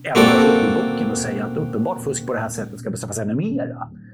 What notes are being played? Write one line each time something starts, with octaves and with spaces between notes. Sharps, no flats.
A#3 C4 F#4 A4 D5